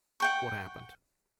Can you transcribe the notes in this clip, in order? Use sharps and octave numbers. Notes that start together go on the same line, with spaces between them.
F#5 G5 C#6